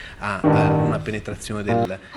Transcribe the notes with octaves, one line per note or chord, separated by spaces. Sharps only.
A1 G2 D#3
A#2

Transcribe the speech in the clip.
a, a una penetrazione del,